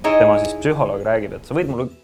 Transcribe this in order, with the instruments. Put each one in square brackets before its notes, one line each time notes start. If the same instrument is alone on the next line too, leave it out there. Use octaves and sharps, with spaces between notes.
[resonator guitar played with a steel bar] D#4 E4 G#4 C#5 D#5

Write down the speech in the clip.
tema siis psühholoog räägib, et sa võid mulle